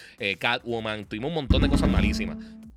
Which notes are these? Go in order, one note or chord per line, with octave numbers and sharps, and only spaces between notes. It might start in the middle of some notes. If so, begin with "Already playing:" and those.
E4
C#4
G#3
G3
A3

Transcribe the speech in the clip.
eh, Catwoman, tuvimos un montón de cosas malísimas.